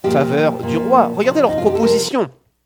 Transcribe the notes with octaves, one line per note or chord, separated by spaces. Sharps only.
A#2 F3 G4
A#2 F3
C3 F3
D#4
F4
G4
A4
C3 F3 A#4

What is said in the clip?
faveur du roi. Regardez leur proposition.